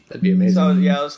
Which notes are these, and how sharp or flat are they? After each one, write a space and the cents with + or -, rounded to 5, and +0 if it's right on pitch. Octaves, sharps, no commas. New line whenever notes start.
F#3 -10